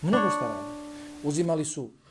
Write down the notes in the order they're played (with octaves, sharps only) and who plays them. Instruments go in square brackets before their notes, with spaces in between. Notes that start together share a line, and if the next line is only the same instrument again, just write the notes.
[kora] D4 C#5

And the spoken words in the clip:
mnogo šta radili. Uzimali su